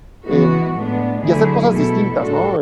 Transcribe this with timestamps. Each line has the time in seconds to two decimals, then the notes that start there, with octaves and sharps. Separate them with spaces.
0.26 E3 G#3 B3 F#4
0.74 A2 G#3 B3 D4
1.21 D3 F#3 A3 E4 G#4
1.69 B2 A3 E4 A4
2.16 A2 G#3 D4 F#4 A4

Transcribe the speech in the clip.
Em, y hacer cosas distintas, ¿no?